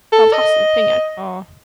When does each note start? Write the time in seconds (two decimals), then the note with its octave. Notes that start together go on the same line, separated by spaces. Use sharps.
0.12 A4
0.33 D#5